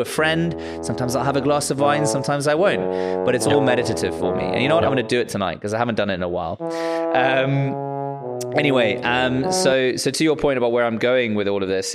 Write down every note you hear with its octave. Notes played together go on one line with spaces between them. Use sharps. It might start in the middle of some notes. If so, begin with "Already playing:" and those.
E2
A2
F#2
A2
E2
F#2
A2
E3
C#3
B2
E2
F#3